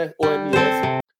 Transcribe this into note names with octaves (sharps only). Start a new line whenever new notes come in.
G3
C4 A4 C5
C3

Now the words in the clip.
OMS